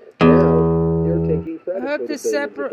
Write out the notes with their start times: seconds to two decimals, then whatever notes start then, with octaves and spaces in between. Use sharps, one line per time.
0.21 E2